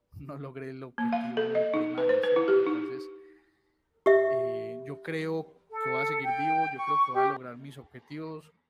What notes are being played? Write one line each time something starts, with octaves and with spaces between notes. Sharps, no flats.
A#3
F5
A4
D#5
D#4
B4
C5
B4
E4
G4
D#4
G4 E5
A4
G5
C#6
G4